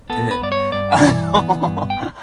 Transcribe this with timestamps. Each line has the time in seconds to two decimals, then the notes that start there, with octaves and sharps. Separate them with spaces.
0.10 B3 A4
0.31 B4
0.42 G2 D5
0.52 C#5
0.72 G2 D5
1.04 E3
1.35 B3
1.67 G2
1.90 G5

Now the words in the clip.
で、あの